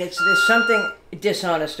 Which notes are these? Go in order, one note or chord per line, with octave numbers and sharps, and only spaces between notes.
F6